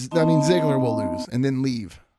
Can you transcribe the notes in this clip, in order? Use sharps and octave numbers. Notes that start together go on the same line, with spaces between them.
B3 C4 D#4 D#5 A5 C6